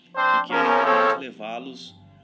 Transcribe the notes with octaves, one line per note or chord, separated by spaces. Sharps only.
C4 D4 C5
B1 C#3 F3 C#4 A#4
C4 A4 C#5